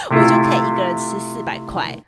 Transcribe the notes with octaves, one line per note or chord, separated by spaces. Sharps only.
C3 A3 E4 F4